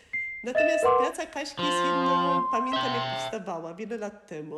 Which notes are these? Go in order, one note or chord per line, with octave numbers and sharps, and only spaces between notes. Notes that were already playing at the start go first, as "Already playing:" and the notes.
C7
D#5 E5 A6 E7
A#4 B4 F#5 C6 D6
F3 C6
E5 G5